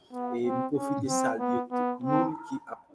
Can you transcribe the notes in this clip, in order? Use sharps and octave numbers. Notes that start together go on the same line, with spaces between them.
B3
C4
C#4
C4
B3
B3
C4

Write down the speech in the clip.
Et je profite de saluer tout le monde qui a